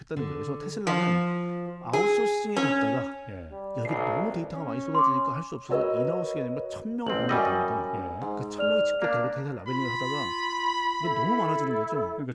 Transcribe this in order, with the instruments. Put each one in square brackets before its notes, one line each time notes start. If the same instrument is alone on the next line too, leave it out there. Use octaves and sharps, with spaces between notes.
[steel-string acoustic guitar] D3
[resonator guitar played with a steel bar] F3
G#4
C#4
[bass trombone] G3
[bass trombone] B1 [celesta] C7
[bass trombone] C2
C#4
[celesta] C6 D6
[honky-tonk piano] F#4 A#4 B4 C#5 D#5 E6
[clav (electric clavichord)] A1 C4 [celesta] F#7
[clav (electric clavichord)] F#2 G3 D#5 [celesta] G#5 E6
[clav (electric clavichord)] G#2
[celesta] D5 F6 F7
[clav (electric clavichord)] A#3 D4
[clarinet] F4 [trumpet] B5
[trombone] E4 [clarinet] A4